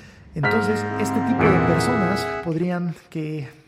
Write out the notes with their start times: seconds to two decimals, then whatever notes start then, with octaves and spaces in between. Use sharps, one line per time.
0.43 G#2 A#3 D#5 F6 B6
0.89 D3 C4 E4 G4
1.38 E2 A#2 E3 G#4 E5 F#5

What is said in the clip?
Entonces, este tipo de personas podrían que